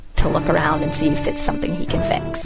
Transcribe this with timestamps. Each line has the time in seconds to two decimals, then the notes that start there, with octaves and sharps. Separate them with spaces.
0.19 F1 G#2 D#3 D4
1.88 D1 G#1 A#2 E4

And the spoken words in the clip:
to look around and see if it's something he can fix.